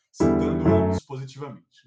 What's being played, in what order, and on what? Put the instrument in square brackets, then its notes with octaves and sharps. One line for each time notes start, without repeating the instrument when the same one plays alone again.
[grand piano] E2 D3 G3 E4
F#2 F#3 A3 E4